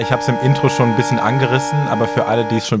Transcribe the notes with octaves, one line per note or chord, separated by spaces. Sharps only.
D4 A#4 G#5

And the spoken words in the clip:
ich habe es im Intro schon ein bisschen angerissen, aber für alle, die es schon